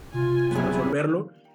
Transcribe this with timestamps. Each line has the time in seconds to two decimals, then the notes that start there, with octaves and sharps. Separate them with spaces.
0.14 C3 F4 G#5
0.51 F#3 G3 B3 E4 G#4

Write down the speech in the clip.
a resolverlo.